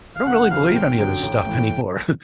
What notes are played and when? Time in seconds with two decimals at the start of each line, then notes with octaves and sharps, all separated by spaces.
0.15 F5
0.26 G1 F#5
0.50 F2 C3 E3 F5
0.75 G#1 G5
0.98 F#2 D3 F#3
1.23 A1
1.46 A2 E3 A3